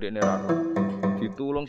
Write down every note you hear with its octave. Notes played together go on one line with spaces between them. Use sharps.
G2 D5 F#5
E3
G2
G2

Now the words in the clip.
di neraro. Ditulung